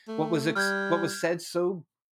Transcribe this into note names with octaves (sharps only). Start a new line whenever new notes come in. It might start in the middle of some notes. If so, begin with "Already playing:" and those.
A3
G3 F6 G6 G#6